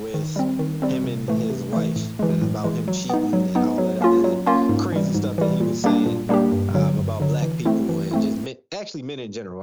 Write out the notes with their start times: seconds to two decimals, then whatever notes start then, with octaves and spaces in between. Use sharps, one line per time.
0.14 D#3
0.36 G3 C4
0.59 D#3
0.82 G3 C4
1.04 C3
1.28 E3 A3
1.50 C3
1.73 E3 A3
1.96 A2
2.19 E3 G#3
2.42 A2
2.64 E3 G#3
2.88 F#3
3.09 B3 D#4
3.33 F#3
3.55 B3 D#4
3.78 F#3
4.01 A#3 C#4 F4
4.24 F#3
4.46 A#3 C#4 F4
4.69 G#2
4.92 E3 G3
5.15 G#2
5.38 E3 G3
5.60 A#2
5.84 G3 A#3 D4 G4
6.06 A#2
6.29 G3 A#3 D4 G4
6.52 G2
6.74 D3 F#3
6.98 G2
7.20 D3 F#3
7.42 E3
7.65 A3 C4 E4
7.89 E3
8.11 A3 C4 E4